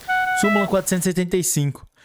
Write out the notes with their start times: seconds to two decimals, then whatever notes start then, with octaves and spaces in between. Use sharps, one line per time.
0.09 F#5
0.26 F#5
0.44 E5